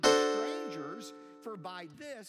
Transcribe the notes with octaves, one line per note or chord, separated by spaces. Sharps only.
D4 F#4 A4 C5